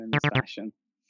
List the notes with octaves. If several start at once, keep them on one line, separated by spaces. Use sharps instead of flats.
D3
D3
C3